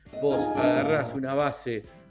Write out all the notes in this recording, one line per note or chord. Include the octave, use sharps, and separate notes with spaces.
D#5
D#4 F4 G#4 D#5 G5 G#5
D4 A#4 C5 D#5 E5
A#2 F5